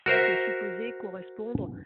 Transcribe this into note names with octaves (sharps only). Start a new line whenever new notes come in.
F#4 A#4 C5 E5